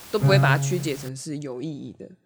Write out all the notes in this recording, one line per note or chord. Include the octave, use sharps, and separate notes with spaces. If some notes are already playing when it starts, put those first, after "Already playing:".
C#3